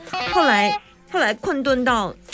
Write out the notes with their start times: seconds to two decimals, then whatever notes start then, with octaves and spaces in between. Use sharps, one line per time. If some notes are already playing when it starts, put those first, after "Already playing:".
0.14 F#4
0.20 B3
0.26 F3
0.33 G#4